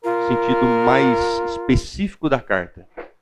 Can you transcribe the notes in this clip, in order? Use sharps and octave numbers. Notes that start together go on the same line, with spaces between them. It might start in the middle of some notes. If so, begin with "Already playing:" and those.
F4 A#4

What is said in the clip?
sentido mais específico da carta.